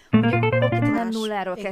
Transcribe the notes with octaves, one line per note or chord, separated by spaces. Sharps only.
A#2 A3
A#3
A#2 F4
A4
A#2 C5
D5
A#2 F4
D4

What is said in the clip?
Mondjuk, oké, te Más, nem nulláról igen.